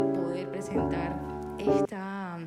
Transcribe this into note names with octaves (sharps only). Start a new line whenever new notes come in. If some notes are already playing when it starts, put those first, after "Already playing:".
Already playing: C#3 G3 C#4 E4 G4
D2 D3 A3 C#4
C#3 G3 D4